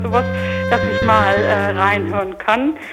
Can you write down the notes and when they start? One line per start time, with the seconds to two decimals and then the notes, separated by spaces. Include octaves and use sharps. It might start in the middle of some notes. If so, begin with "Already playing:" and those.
Already playing: F#2
0.11 C5
0.83 G2
1.02 F#2 A2
1.19 G2
1.37 G2
1.55 A#4
1.73 G4
1.91 A4